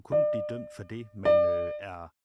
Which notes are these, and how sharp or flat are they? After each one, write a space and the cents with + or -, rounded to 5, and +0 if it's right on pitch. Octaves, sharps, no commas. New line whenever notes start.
D5 +35
D5 +30